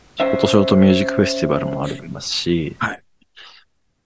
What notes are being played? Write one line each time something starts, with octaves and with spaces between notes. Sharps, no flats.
C#4 C5 E5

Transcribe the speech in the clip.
ショートショートミュージックフェスティバルもありますし、だ